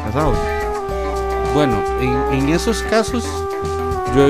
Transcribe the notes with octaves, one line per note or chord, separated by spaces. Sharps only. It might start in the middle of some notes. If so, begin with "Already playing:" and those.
G#4
G4
G4
G#4
G4
G4
F#4